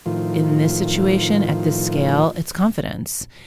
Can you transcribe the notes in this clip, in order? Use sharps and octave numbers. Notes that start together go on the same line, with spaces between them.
A2 D#3 F3 F4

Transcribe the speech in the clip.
In this situation, at this scale, it's confidence.